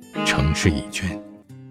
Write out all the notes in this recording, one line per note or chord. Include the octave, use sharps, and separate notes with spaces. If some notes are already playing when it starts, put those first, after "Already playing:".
D#3 G#3
G#2
G#2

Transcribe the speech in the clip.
城市已倦。